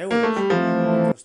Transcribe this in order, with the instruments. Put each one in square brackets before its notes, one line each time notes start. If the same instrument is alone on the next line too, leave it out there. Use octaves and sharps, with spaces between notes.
[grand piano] A#3
A3
G3
[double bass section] E3 A3 C4 [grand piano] F3